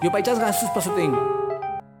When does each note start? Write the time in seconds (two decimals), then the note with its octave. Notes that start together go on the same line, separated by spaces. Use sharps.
0.02 G5
0.40 F5
0.76 E5
0.89 G#4
1.01 G4
1.13 G#4
1.50 E5
1.62 G5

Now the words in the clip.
Yupaychasqa Jesús pasutin